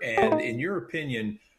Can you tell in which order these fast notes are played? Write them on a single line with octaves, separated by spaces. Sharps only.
G4 A3 B4 D#4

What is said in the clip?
And in your opinion,